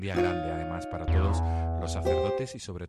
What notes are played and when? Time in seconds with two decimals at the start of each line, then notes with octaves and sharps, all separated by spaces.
0.14 D#4 F4 C#5
1.08 E2
2.05 G4 C5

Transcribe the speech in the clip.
día grande, además, para todos los sacerdotes y sobre